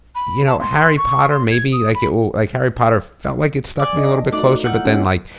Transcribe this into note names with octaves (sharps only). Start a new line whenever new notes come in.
B5
A5
C6
C#6
C6
G#6
D#6
B5
D5 G#5
D4 D#5
A3 D#4 F#4 D5
A#3 E4 F4 F#5 G6
C#4 D#4 G4